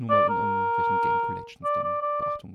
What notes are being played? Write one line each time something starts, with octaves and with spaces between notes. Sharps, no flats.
D5
A#4
D5
D5
D5
D5